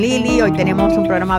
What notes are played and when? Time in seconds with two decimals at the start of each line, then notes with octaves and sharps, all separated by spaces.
0.11 A3
0.28 D#4
0.45 D#3
0.61 D#2
0.78 E4